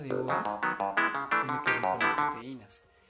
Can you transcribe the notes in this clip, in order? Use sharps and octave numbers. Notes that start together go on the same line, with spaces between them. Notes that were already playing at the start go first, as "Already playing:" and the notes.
G1
F2 C#3 F#3
G#2
D#3 F#3 B3
G2
E3 G#3 B3 E4
C#3
E3 A3 D4
D3
F3 A#3 D#4 G4
F#2
D3 G3 B3 E4
D3